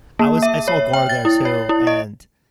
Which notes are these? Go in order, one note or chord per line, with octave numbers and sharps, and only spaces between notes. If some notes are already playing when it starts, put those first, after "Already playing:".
A#3
E5
C#5
G5
A6
E4
C#5
E4
D#5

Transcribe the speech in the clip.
I was I saw GWAR there too, and